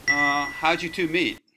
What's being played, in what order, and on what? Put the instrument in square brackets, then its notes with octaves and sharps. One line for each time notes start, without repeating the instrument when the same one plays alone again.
[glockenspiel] B6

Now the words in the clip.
Uh, how'd you two meet?